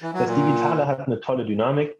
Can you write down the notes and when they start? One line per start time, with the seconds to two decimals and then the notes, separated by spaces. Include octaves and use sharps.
0.02 E3
0.14 F#3
0.25 A#2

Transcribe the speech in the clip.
das Digitale hat eine tolle Dynamik.